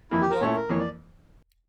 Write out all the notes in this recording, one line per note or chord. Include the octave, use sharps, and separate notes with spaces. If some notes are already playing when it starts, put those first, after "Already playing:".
F2 E3 A#3 E4
G4
A#4
A#2 A3 C#4 E4 C#5
A#4
F2 E3 A#3 C#5
D5